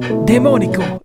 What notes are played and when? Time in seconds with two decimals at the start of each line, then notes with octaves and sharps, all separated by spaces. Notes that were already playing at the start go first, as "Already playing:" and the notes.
Already playing: B2
0.10 A3 E4
0.29 B2
0.48 A3 E4
0.68 F#3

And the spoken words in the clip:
Dämonico.